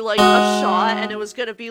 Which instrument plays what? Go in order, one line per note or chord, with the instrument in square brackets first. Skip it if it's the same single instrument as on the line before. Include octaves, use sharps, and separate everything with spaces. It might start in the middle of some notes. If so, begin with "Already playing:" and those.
[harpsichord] G#3 F#4 D#5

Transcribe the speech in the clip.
like a shot and it was gonna be